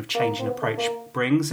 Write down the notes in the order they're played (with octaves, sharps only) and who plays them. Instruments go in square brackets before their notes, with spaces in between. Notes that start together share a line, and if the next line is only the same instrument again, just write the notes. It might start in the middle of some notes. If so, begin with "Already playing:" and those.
[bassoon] A#3
C4
B3
A3
A#3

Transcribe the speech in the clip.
of change in approach brings.